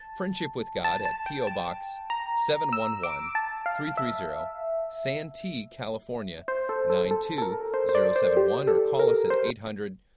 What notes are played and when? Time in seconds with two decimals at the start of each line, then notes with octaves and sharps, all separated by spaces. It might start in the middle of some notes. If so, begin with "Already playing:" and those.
Already playing: A5
0.84 A5
1.05 A5
1.26 G5
1.47 A5
2.10 A#5
2.73 E6
3.03 D6
3.35 A5
3.66 F5
3.97 E5
6.48 C5
6.69 A4
6.90 A4
7.11 A4
7.38 A4
7.42 A#4
7.74 C5
7.89 C5
7.95 D5
8.16 C5
8.37 G4
8.67 A4
8.99 A#4
9.30 C5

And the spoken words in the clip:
Friendship with God at P.O. Box 711 330, Santee, California 92071, or call us at 800